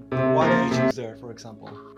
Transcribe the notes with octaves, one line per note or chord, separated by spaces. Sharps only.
C3
F3 A#3
C3